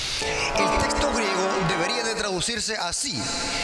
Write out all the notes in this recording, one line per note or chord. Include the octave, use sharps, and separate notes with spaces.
A1 E2 C#3 A4
A3 D4
G5